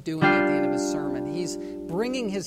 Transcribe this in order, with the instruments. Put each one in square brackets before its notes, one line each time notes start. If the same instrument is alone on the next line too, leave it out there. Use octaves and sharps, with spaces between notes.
[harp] G3 D4 F4 G5 C7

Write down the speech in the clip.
doing at the end of his sermon. He's bringing his